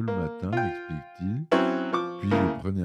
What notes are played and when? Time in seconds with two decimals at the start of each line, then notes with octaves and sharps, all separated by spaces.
0.08 A#3
0.53 F4 G5
1.51 F#3 C4 C#4 E4
1.93 F3 C#6 D6
2.31 A2 C#3 A#3